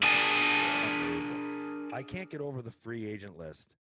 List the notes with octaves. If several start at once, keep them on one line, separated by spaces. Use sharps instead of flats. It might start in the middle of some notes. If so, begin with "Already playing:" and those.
D4 G#4 A#4 D5 G#5 A5